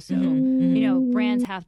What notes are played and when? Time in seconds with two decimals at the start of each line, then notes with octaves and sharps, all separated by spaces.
0.11 C4
1.05 B3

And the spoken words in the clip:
so, you know, brands have